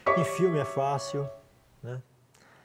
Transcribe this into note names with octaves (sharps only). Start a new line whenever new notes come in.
G4 C#5 E5 C#6 D6 B6